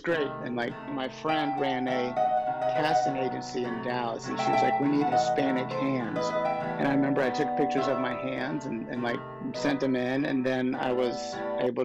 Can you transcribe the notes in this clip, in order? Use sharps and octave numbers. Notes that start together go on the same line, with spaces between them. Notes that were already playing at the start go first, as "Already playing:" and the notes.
C3 D#3 A3
C3 D#3 A3
D#3 A3 E5 G5
F#5 A5
D#3 A3 E5 G5
D#5 F#5
F#5
C3 D#3
D#5 F#5
B4 D#5
D#5 F#5
C3 D#3 F#3 B3
C3 F#3 A3
C3 F#3 A3
E5 G5
A5
E5 G5
C3 E3 A3
F#5 A5
D#5 F#5
C3 E3 A3
A4 C5
A2 E3 B3
B4 D#5
B4 D#5
E5 G5
A2 E3 G3 B3
D#3 G3 B3
D#3 G3 B3 C5 E5
C3 D#3 A3
C3 D#3 A3
C3 F#3 B3 B4 D#5
C3 F#3
A2 G3 B3
A2 G3 B3